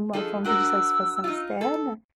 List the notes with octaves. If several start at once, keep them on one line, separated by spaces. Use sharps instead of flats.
F3 D#4 G#4 A4
D4 F#4 A#4 E6
D#4 F4
A4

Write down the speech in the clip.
uma fonte de satisfação externa,